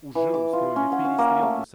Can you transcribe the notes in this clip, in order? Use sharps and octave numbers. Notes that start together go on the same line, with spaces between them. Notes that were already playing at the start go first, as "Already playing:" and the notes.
E3
D6
F4
C#4
F#5
C#4
A#3
A3